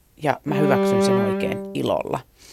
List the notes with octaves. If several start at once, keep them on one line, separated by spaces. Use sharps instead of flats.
G3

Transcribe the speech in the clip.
Ja mä hyväksyn sen oikein ilolla.